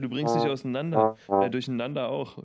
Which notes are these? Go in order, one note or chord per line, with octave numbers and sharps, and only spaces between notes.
A#2
A2
G2